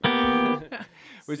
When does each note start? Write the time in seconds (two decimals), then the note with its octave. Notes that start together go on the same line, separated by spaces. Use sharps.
0.04 A#3 B3 G4